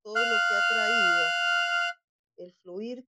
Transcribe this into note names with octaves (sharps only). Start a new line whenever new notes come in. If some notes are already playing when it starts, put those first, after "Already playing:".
F5 F6 F#6